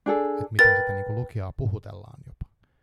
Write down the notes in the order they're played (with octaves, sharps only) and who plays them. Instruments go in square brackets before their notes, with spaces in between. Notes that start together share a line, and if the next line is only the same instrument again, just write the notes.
[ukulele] D4 G#4 A4
[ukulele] A#4 B4 G5 [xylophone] A6